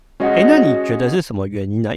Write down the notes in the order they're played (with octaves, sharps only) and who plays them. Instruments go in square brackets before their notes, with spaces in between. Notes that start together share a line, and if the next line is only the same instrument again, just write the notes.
[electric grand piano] G#3 C#4 [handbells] F#4 D#5 F#5